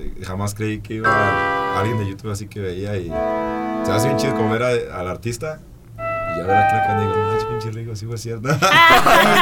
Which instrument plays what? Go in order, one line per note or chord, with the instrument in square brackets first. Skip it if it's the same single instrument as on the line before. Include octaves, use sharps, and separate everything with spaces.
[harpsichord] C#2 F5 [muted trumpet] G4 [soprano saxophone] B4 [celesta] C#6 E6 G6
[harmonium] A3 B3 E4
[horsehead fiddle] E5
D#5 G5
A4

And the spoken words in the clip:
jamás creí que iba alguien de YouTube así que veía y se hace bien chido como ver a- al artista y ya ver aquí la cadena y digo, no manches, pinche Rigo, sí fue cierto.